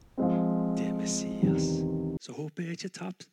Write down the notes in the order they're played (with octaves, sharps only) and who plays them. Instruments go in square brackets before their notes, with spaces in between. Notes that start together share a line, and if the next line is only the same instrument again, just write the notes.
[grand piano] F3 G#3 C4
E2 C3 D#3